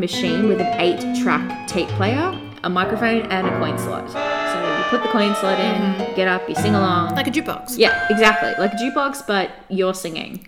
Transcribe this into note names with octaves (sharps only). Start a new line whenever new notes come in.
B3
A3
F#4
F5
A#3
B3
F#3
G#5
D2
G#2
D4
G7
C2 C3 D#5
G1 F#2 A#2 F#3 A#4 C#6
D4 G#4 E5
D#3 D5 D#5
A4
D#5 E5
C4 G#4
A#4 D#5 F#5
G#2 E3 F#5
F5 G6